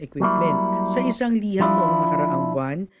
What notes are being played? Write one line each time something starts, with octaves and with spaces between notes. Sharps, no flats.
F#3 G3 A#3 E4
F3 D4 E4 F4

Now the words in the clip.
equipment. Sa isang liham noong nakaraang buwan,